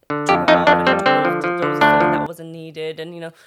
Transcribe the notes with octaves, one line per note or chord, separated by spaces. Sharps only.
D3
F2 G4
F2 D#4
F2 D4
G3 C4
D3 C4
F3
F3
D3
D2 D4
F3